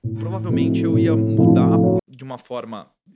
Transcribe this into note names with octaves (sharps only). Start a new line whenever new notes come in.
A2
F3 A3 C4 E4
A2
F3 A3 C4 E4
F#3